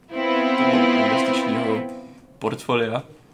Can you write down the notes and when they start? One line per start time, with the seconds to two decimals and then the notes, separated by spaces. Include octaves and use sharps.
0.12 B3 C4 E4 F4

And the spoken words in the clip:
toho investičního portfolia.